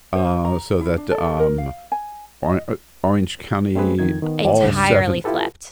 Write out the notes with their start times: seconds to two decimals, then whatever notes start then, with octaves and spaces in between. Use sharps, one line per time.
0.15 C5
0.45 A#5
0.81 E4
0.97 D4
1.11 A4
1.39 A#4
1.58 F5
1.92 G#5
2.45 D#5
3.75 G3 A3 C4 G#4 B4
3.99 F2 D#3 D#4 G#6
4.22 D#3 B3
4.63 C#2 G2
5.24 E4 F4 G4 A4 B4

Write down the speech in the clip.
uh, so that um, or- Orange County all seven, flipped.